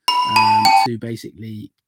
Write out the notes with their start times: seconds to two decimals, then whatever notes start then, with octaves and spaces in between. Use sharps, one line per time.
0.08 B5
0.36 A5
0.65 G5